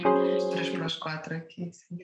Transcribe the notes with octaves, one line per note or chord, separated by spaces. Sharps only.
F#3 C#4 G#4 C5